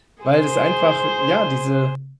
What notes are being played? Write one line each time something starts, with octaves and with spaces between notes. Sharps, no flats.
G#4 C5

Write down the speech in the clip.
weil es einfach, ja, diese,